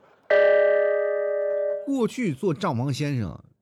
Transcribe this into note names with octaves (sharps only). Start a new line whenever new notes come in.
G#4 D5 D#5 G6 B6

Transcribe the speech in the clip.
过去做账房先生